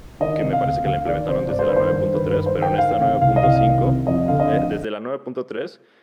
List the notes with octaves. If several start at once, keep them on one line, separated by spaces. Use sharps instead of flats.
D#3 D#5
C3
F5
D2
D2 F5
D#3 D5
C3 C5
G2 D5
C5
B4
D#3
C5
G2
D#3 B4
B4
G2
C5
D#3 G5
D#3 F5
C3 F5
C2 F5
D#5
C2 F5
D#3
C3
F2 D#5
D3 F5
D#5
F2